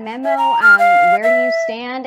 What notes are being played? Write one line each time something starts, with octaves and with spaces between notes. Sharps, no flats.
E5
A#5
F6
F5
E5